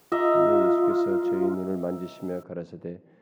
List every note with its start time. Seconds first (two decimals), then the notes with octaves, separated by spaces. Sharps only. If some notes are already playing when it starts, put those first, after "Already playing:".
0.12 F4 D#5 E5 A#5